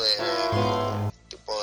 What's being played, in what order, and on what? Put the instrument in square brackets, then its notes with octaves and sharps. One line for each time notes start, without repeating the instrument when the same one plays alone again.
[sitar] A2 [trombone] F4
[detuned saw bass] G#2 [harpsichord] B2 C6